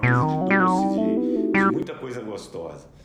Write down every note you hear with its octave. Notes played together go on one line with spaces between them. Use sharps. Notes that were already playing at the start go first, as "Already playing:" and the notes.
B2 C4
D#3
F#3 D#4
G3
F#3
D#4
G3 E4
A3
E4 G4
B3
E4
D#4 F#4
A3
G3